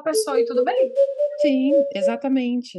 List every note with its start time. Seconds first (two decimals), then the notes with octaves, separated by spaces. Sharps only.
0.13 A4
0.34 A#4
0.55 B4
0.76 C5
0.96 C#5
1.18 D5
1.39 D5
1.70 C#5
2.01 C#5